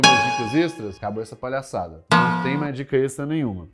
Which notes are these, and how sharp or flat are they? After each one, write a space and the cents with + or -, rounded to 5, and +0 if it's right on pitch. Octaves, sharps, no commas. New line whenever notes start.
C#5 +25 G#5 +0
F3 +0 B3 -40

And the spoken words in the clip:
umas dicas extras? Acabou essa palhaçada. Não tem mais dica extra nenhuma.